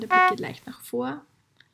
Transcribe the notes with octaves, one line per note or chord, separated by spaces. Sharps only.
F#4